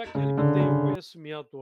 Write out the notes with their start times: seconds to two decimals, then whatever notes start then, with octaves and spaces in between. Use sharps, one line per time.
0.15 C#3
0.38 D3
0.60 C#3